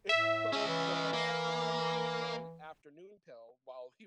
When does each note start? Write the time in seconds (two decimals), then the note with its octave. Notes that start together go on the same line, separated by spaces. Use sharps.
0.09 A2 E5
0.53 C#4 G#4 D#5
0.67 E3
1.13 A#3